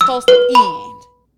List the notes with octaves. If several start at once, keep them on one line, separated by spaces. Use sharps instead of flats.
E6
B4
B5